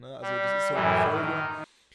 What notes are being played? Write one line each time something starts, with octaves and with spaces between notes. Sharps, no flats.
G3
F#2 A2 E3
D#3